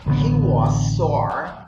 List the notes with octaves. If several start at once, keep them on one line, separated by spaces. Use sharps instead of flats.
A1 D3 D#3 B3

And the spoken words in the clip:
He was sore